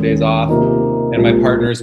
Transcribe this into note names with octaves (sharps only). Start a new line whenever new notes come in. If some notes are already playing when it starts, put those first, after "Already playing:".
Already playing: D#2 D#3 G#3 C#4
C3 F3 A#3 D#4
C2 A#2 F3 G#3 C4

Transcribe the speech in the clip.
days off, and my partners